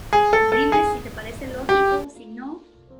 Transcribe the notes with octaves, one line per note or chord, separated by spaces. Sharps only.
G#4
A4
A4
G#4
G4